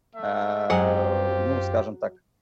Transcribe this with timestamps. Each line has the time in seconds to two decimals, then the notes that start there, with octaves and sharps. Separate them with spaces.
0.14 A3 E5
0.70 F#2 F#3 C4 F4 G4 G#4 F#5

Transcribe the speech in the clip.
э, ну, скажем так,